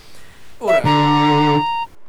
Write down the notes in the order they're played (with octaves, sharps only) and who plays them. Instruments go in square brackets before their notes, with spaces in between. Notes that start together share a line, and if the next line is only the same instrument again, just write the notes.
[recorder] E5
[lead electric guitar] D3 [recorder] A#5